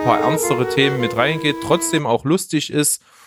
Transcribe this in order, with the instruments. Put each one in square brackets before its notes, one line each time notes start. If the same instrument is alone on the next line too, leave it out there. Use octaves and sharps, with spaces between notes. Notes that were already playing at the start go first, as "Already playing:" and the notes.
Already playing: [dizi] D#4 [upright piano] G#4
[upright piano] A4
A#4
[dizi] F4 [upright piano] A4
[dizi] F#4
[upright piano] A#4
[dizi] F#4
[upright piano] B4
[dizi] F4
[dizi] F4 [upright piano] A#4
[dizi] E4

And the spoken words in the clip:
paar ernstere Themen mit reingeht, trotzdem auch lustig ist